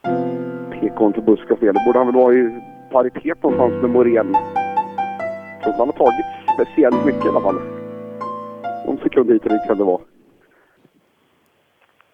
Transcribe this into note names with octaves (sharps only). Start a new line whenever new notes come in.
C3 F3 B3 F5
G5
G2 E3 B3
A5
G5
A5
G5
E5
F5
G5
A5
A2 E3 B3 D4 B5
C6
D6
C6
F5
F5